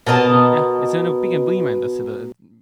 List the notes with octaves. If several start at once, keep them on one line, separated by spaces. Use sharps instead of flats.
B2 A#4 D#5 A5